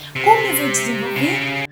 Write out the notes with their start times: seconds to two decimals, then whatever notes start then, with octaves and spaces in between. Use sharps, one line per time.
0.16 C3
1.16 C#3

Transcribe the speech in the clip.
como eu vou desenvolver